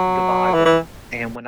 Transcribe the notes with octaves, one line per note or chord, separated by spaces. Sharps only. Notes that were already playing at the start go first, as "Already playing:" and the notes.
Already playing: F#3
E3
E3